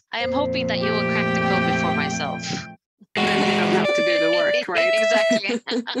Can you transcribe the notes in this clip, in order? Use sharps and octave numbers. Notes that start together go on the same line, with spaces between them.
F2 A#2 C5
A3 G4 G5
G#3 F#4
D5
E5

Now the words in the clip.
I am hoping that you will crack the code before myself. Then you don't have to do the work, right? exactly.